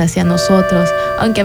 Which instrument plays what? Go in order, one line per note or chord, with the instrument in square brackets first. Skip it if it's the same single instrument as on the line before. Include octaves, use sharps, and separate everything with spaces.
[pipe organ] F#4 E5 G6 [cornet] D5